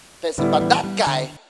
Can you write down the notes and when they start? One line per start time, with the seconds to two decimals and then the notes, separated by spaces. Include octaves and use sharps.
0.38 A2 D3 G3 B3 E4
0.61 E3
0.84 G3
1.07 D3